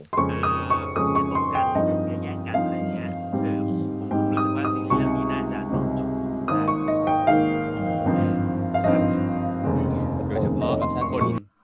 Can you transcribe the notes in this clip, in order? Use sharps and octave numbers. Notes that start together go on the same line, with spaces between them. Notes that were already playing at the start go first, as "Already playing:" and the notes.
C6
F2 C#3 G#3 C#4 C#6
D#6
C#6
F2 C#3 G#3 C#4 D#6
C#6
C6
G5
G2 F3 C4 D#4 D#5
G2 F3 C4 D#4 F5
G#2 G3 C4 D#4
G#2 G3 C4 D#4 G5
D#6
D#6
C#2 C3 G3 C4 D#4 C#6
C#2 C3 G3 C4 D#4
G#1 G#2 D#3 A#3 D#6
C#6
D#5
G5
G#1 G#2 D#3 A#3 F5
G#1 G2 F3 C4 D#4
F5
G#1 G2 F3 C4 D#4 D#5
F1 D#2 C#3 G#3 C4
F1 D#2 C#3 G#3 C4
D#5
C6
C#6
A#2 F3 C#6